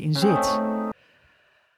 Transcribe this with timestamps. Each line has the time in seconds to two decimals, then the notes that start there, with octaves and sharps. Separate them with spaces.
0.15 C#3
0.22 C4
0.29 D#4
0.36 A3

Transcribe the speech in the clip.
in zit.